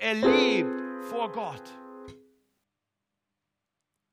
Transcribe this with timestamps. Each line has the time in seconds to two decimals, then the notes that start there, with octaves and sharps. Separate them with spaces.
0.23 C4 F4 G#4 A4 B4